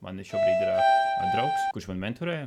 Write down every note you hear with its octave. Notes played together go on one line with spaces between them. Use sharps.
E5
G5
G5